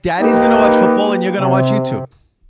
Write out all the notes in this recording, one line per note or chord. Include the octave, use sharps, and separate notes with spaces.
A#3 D#4 G4 B4
C3